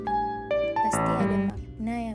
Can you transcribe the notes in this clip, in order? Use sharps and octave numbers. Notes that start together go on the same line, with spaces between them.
G#5
D5
A5
A1
G3